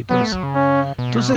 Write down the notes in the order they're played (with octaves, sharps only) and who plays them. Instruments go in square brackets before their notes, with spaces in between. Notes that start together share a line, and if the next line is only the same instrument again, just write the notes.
[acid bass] F#3 [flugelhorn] B3
[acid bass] A3
F#3
C#3
[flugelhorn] C#4
[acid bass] B2